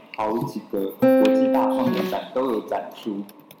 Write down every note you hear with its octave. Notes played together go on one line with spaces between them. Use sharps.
C4
F#3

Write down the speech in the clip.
好几个国际大双年展都有展出，